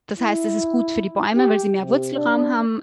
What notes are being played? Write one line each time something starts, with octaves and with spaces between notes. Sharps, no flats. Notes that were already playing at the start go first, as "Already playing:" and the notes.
E4
G4
C3
D4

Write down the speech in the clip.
Das heißt, es ist gut für die Bäume, weil sie mehr Wurzelraum haben,